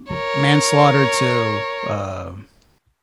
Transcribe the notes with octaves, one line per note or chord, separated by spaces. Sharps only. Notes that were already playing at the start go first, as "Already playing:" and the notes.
A#4 C#5